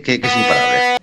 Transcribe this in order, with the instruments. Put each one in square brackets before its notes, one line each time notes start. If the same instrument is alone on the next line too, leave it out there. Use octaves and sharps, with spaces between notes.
[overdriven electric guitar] B3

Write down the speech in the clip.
que, que es imparable.